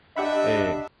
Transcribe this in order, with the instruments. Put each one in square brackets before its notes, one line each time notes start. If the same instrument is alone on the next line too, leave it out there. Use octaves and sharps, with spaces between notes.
[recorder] D4 [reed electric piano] G4 F#5 B5 [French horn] D#5 [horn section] E5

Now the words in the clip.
Eh,